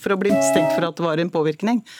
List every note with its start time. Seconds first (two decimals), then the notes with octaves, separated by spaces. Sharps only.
0.29 C#4 E5
0.56 D#4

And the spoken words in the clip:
for å bli mistenkt for at det var en påvirkning.